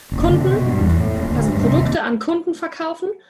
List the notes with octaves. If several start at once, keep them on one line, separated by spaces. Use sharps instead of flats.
F#1
D3
C3
B2
G2
E2
A2
D#1
D2
G2
C3
D#2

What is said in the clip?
Kunden, also Produkte an Kunden verkaufen,